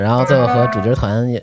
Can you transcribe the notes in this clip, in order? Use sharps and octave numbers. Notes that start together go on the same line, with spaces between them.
F#3
F3
E3
B3
A3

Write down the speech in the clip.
然后最后和主角团